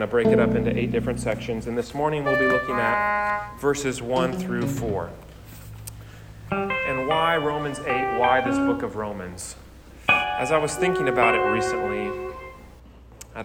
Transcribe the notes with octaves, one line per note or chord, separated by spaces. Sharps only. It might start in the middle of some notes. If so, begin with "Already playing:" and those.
B1 A3
D5
G#3
F3
F#3
C#3
B1
F#1
G3
C5
D5
G4
G5
C#4
D5 F#5 G#5
F#4
C5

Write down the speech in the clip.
to break it up into eight different sections. And this morning we'll be looking at verses 1 through 4. And why Romans 8? Why this book of Romans? As I was thinking about it recently, I